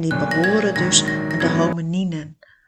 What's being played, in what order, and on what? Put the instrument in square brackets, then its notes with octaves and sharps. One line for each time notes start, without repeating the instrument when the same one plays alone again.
[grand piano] B1 A#2 F#3 D4 [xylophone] F#6
[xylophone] A#6
G#6
[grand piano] A#1 G#2 D#3 F#3 [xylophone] A#6
[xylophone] A#6
A#6
[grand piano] A#1 G#2 F#3 B3 [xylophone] G#6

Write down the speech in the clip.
die behoren dus aan de homininen,